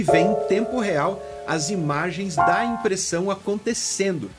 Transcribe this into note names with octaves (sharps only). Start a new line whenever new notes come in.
G#4 A4 C#5 D5 E5 F5
F5 G5 A5 C6 C#6 F6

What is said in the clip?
ver em tempo real as imagens da impressão acontecendo.